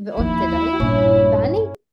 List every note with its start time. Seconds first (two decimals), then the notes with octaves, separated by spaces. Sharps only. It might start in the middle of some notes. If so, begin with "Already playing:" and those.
0.18 D#2 F3 E4
0.80 A#1 G2 C#4